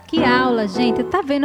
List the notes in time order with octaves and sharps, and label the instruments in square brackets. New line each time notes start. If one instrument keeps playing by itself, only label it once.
[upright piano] E2 C#3 F#3 B3
E3 B3 F#4 A4